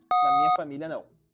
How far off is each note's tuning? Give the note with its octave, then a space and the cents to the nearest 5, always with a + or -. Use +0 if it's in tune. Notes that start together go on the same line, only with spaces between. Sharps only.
F#5 -25 D#6 +0